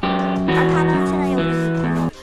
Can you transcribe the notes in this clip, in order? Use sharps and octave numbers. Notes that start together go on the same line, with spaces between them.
F#2 G4
E3 F#4
F#2
E3
E2